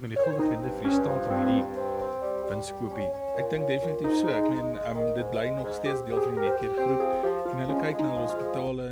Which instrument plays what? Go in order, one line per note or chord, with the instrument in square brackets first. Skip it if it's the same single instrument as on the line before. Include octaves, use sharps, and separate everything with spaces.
[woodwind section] A#2 [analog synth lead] C#5
[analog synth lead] C5
C#5
[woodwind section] C4 [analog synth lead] D#4
[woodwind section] G2
[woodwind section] G2 [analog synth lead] C#4
[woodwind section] F3
[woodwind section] G2 [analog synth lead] C4
[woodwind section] G2
C4
C4
G3
G3
G3
C#4
C#4
A#2
C#4
A#2
[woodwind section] G#2 [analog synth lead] D#4
[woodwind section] G#3
G#3
G#3
D#3
G#2
G#3
G#2
[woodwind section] C4 [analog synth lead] G4
[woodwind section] G4
[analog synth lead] G#4
[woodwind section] G4
[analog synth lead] A#4
C5
[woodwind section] G4
[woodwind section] C4 [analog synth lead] C5
[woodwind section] F3 [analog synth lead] G#4
[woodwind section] F3 [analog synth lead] G4
[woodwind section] F3 [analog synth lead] F4
[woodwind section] G#3 [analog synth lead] C#4
[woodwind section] G#3
[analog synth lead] D#4
[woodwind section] F3
[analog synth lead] F4
[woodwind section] G#3